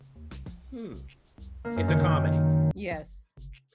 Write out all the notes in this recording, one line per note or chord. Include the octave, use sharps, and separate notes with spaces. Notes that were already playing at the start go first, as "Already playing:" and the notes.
A#3
F#2
D#3
D#3